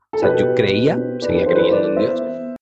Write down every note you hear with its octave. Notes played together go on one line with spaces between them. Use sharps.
A4
B2 G4 B4
B2
B2
C4
B3 B4 D5
A4
G4 B4
E3 A4 C5
B4
A4 C5
E3 B4 D5
B3 C5 E5
B3